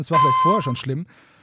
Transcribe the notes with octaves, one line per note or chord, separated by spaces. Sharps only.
C6